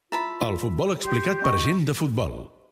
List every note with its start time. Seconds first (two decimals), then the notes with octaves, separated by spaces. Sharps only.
0.12 E4 F4 E5 A5 B5
1.04 G4 C6
1.42 C#4 D#5 C#6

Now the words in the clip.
El futbol explicat per gent de futbol.